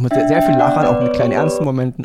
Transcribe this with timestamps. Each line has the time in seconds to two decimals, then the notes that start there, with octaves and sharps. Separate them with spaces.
0.11 D4 E5 G5
0.34 E5 G5
0.46 B3
0.52 G5
0.59 D5 F#5
0.83 B3 B4 D5
1.01 C#5
1.20 G4 C#5
1.37 B4 D5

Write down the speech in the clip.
mit sehr, sehr viel Lachern, auch mit kleinen ernsten Momenten.